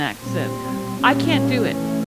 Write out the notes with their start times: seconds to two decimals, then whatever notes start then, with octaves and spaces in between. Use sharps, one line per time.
0.22 A#2 G3 C4
0.98 A#2 G3 A#3 C#4
1.73 E3 A3 C#4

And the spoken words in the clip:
accent. I can't do it.